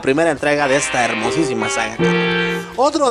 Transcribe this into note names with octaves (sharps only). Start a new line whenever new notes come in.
C3 D#3 C4
G4
C#4
F3 C#4 G4 A4 A#4